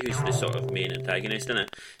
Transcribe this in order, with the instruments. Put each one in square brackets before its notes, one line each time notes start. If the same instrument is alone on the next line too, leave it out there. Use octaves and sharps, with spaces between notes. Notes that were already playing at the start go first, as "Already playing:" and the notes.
[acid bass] C3
D3
C3
A#2
C3